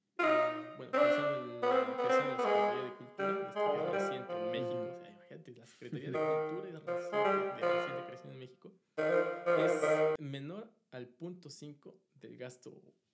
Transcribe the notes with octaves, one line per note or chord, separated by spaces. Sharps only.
F4
D#4
C4
D4
B3
C4
B3
C4
B3
G#3
G3
G#3
D3
D#3
F3
G3
F3
D#3
F3
G#3
G3
F3
D#3
F3
F3
D#3
F3
D#3